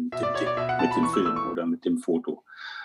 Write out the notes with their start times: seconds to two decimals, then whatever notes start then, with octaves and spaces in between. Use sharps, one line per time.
0.12 B2 E5
0.23 D5
0.34 B2 C#5
0.46 D5
0.57 B2 E5
0.69 F#5
0.79 B2 A5
0.91 B5
1.03 E3 C#6
1.13 E6
1.25 A3 E6
1.36 C#6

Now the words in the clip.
mit dem Ding mit dem Film oder mit dem Foto.